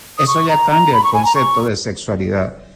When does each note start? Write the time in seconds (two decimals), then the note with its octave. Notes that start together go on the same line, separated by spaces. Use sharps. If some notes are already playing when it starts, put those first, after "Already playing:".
0.18 D#6
0.28 C#6
0.49 A#5
0.71 A#5
0.93 B5
1.04 C#6
1.14 G#5
1.25 A#5
1.35 C#6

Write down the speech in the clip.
eso ya cambia el concepto de sexualidad.